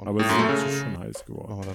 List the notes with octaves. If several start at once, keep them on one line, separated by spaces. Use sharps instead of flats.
A2
F#2
A3
C#3